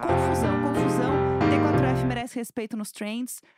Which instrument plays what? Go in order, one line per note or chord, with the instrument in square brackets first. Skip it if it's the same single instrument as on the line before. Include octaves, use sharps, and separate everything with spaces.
[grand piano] F2 C3 F3 C4
A#2 G3 D4
C3 F3 G#3 D#4
F2 C3 G3
G#2 D#3 G3 A#3 D#4
C2 C3 F3